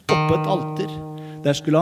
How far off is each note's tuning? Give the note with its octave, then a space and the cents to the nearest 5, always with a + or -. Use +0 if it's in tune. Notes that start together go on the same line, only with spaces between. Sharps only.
D#3 -15